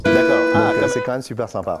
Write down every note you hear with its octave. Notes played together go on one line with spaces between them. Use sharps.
A#3 E4 F4 B4